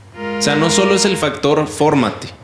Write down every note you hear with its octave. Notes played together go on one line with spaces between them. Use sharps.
G#3 F4 A#4